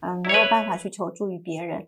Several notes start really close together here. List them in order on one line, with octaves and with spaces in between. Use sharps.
E4 C#5 B4